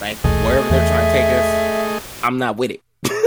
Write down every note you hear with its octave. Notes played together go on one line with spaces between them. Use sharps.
D#1 B1 E2 A3 G#4 D#5
E2 E3 E5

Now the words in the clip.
Wherever they're trying to take us, I'm not with it.